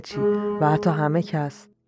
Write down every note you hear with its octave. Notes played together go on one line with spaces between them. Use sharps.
G#3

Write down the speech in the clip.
چی و حتی همه کس